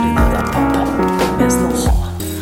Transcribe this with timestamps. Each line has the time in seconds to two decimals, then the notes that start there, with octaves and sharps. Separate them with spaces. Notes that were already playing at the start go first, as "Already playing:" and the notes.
Already playing: A#3
0.16 A#1
0.56 C#4
0.99 F#3
1.40 B3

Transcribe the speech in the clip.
噔噔啪啪，没事弄好。